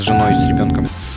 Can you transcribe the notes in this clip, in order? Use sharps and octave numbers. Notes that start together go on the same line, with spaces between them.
E1 F#5
D#2 C#3
E1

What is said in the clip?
женой, с ребенком